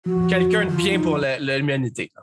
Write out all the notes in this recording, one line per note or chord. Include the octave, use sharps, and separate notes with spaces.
F3 F#4
F4
D#4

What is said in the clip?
quelqu'un de bien pour l'humanité.